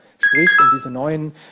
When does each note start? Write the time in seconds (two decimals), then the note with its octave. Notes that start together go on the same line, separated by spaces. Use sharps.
0.23 G#6
0.35 C7
0.47 G#6
0.58 E6